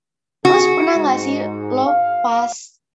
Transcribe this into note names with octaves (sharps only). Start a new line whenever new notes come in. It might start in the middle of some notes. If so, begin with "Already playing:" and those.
C3 C4 F#4 G#4
G#2
F5